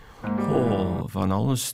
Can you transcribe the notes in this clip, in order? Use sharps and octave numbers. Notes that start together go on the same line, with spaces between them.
G#2 G#3 A#3
G3
E3
G3